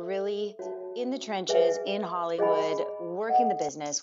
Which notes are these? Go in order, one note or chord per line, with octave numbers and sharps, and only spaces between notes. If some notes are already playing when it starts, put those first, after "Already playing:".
Already playing: A4 E5
F#4 C#5 E5 A5
G#4 B4 E5 G#5
G#4 D#5 G#5 B5
A4 D#5 F#5